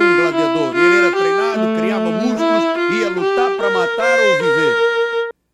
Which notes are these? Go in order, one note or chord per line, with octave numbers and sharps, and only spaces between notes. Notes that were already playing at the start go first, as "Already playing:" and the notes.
Already playing: F4
E4
F4
G4
A3
E4
F4
G4
A#4
C5
A#4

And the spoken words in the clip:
um gladiador. E ele era treinado, criava músculos, ia lutar para matar ou viver.